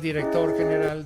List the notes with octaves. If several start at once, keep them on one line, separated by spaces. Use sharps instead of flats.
C#4 E4 G#4 D#5
C#4 E4 G#4 D#5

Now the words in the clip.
director general